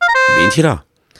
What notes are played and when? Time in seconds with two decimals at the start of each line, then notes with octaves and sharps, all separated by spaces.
0.01 F5
0.08 A#5
0.15 C5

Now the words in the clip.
meent je dat?